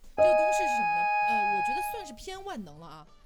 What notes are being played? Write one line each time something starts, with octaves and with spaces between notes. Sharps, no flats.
D#5 G#5